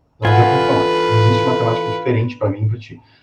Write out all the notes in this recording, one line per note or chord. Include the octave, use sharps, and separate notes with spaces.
D3 E3 B3 F4 A4 B4 G#5